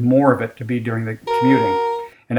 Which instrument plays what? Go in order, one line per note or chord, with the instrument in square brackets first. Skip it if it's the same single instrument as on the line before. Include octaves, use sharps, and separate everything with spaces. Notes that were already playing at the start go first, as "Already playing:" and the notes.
[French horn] F#4 [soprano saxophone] A#4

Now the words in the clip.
more of it to be during the commuting. And